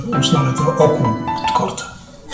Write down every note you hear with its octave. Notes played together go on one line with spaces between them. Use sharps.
E3 G3 C4 E6
D6
C6
E3 B3 D4 B5
B5
A5
A5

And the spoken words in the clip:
условията около корта.